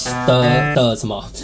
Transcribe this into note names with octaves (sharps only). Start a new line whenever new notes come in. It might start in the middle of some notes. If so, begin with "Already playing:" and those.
B2
D3